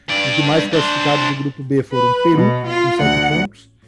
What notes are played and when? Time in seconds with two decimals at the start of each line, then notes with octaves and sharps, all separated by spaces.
0.09 G2 D5
0.73 D4 C5
1.92 B4
2.33 B2
2.67 F4
3.00 D2 F#5